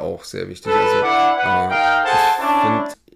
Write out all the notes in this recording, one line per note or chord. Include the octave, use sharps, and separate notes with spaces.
A4 B4
D4 E4 F#5
B4 F#5
D#4 A#4 F5 G5
G#4 A4 C5 F#5 G#5 A5
C#4 D4 E4 A5